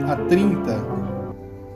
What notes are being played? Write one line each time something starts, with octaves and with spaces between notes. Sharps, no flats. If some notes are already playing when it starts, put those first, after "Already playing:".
Already playing: C#3 F4
A3
G3
B2
G3 F#4
C5